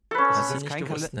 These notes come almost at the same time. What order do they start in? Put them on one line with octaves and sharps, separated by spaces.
A4 B4 C#4